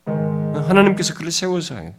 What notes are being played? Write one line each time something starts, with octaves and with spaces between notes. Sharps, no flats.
G#2 D#3 G#3